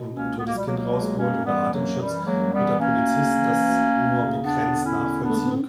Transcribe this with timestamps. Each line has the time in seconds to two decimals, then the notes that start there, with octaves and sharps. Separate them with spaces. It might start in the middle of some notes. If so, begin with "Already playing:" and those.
Already playing: B2
0.09 C#2 A#3 C#4
0.36 B2 B3
0.46 A#3
0.56 G3
0.64 C#2 F#3 A#3
0.77 F#3 A#3
0.91 B2
1.18 F#2 A#3 C#4
1.44 E3 G3 B3
1.72 F#2 F#3 A#3
1.99 E3 G3
2.25 F#2 F#3 A#3
2.53 E3 G3 B3
2.79 D2 A#3 C#4
3.06 C#3
3.33 E3
3.61 D2
3.88 D2
4.15 C#3
4.41 E2 B3 D4
4.69 D3
4.82 C#4 E4
4.95 E2
5.22 D3 B3 D4